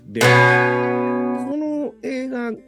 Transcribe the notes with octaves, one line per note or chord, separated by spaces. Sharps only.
B2 B3 C#4